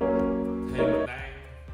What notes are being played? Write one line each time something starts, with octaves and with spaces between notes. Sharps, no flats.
F#3 A#3 C#4
A3 D#4 A#4 C#5